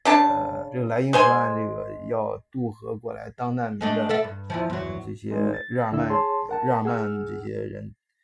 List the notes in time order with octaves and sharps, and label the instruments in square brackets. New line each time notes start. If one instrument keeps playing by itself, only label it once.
[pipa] C#3 D4 A5
G#3 C5 G#5
[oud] G#3 A3 D4
A4 D5 E5
G2
E2 E3 F3
E2 F#3
[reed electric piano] G#3 D#4 G#4
A6
D2 D3 E4 E6
G#4 C#5 A5 C6
A#4 F#5 A5
G#4 F#5 E6 F6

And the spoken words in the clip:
呃这个莱茵河岸，这个要渡河过来当难民的。啊，这些日耳曼、日耳曼这些人，